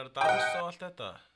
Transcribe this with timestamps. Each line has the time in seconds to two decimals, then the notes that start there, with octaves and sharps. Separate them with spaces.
0.21 G5
0.25 D#5
0.29 F#5